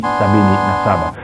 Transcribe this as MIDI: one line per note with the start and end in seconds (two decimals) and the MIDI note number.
0.03 1.09 59
0.03 1.09 62
0.03 1.09 80
0.03 1.09 84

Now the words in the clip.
sabini na saba.